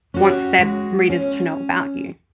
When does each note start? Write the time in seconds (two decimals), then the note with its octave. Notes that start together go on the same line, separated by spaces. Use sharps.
0.14 C#4 F#4 G4
0.59 G#3 F#4
1.09 C#4